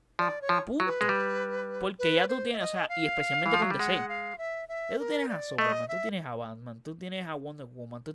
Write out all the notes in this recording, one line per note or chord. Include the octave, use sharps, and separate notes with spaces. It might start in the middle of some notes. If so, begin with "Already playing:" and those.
F3 D5
C#5
F3
F#3
B4
G#3
G3
B4
C5
E5
D#5
F5
E3
F3
F#3
G3
G#3 F#5
F5
E5
E5
A#4
D5
A3 D#5
E5